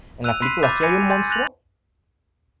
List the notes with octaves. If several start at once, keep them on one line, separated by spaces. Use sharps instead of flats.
E6 F#6 D#7 F7
B5 C6 F#6 B6 C7 D#7
B5 D6 G6 A6
G#5 B5 G#6 A#6 C#7 D#7
C6 G6 A6
F#6 G6 A6 A#6 F7 F#7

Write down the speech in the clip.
en la película sí hay un monstruo.